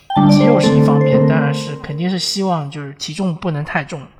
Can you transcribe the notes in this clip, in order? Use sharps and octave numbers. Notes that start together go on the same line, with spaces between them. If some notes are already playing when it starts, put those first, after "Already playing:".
G5
D3 G3 D4 A5
D5
C5
D3 A3 C4 A4
C5
D3 A3 C4 A#4